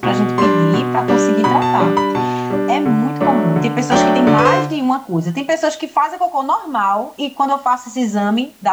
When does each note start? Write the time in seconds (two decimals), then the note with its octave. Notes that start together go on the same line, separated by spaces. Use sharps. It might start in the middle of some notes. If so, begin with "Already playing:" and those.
0.03 B2
0.38 G3 D4 C6
0.74 B2
1.08 G3 D4
1.44 B2 B5
1.62 A5
1.80 G3 D4
1.97 B5
2.15 B2 A5
2.50 G3 D4
2.86 D3
3.21 F#3 A3 D4
3.56 D3
3.92 F#3 A3 D4 G5
4.27 D3 D5
4.38 B4
4.45 C5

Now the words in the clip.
para a gente pedir para conseguir tratar é muito comum. Tem pessoas que têm mais de uma coisa. Tem pessoas que fazem cocô normal e quando eu faço esse exame, dá